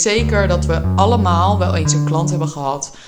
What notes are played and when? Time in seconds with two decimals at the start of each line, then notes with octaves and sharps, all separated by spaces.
0.18 D2
0.84 F#2
1.85 D3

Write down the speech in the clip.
zeker dat we allemaal wel eens een klant hebben gehad